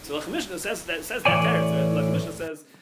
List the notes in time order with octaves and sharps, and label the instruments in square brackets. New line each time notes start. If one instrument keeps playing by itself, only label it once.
[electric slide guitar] A2 E3 C#5 D5 G#5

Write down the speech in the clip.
So Lech Mishnah says that says that Teretz. Lech Mishnah says